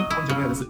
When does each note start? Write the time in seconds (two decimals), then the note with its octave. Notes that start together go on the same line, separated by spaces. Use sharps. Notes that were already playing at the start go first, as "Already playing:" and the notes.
Already playing: F#3 D#5
0.10 E4
0.29 C#3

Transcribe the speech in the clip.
はい、こんにちは、みやです。